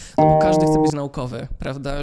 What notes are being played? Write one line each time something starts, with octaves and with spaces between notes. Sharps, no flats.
D#3